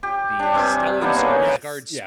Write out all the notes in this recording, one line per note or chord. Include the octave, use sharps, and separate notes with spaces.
G4
D4 G4
G2 C3 E5 G#5
A#3 B3 D4 D#4
B3 G#4 B4 C#5